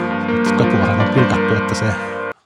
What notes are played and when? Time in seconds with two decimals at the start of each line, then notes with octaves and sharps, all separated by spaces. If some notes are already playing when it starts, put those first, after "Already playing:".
Already playing: G2 F3 A#3 F5
0.11 G2
0.28 A#3
0.46 G2
0.64 F3
0.82 F3
1.00 G2 D5
1.17 G2 C5
1.35 A#4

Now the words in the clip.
Kapuahan on pilkattu, että se